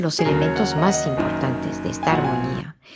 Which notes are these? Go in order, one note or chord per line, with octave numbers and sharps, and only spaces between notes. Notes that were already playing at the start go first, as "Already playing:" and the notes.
G#4
D#2 C#3 F#3 A#4
C#5
F#5
A#5
D#5
F#5
D#5
D#5
F#1 F#2 D#3
G#5
A#1 A#2 F#3 F#5
G#5